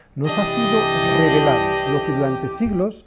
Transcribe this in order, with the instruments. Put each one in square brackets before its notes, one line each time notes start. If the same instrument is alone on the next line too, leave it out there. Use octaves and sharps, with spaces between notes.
[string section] C2 E3 [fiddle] D4 D#5 [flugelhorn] G4